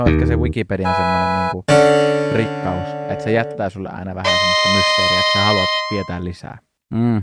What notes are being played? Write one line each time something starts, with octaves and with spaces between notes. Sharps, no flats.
D#2
B4 E5 G#5
D3 C#4
D#5 C6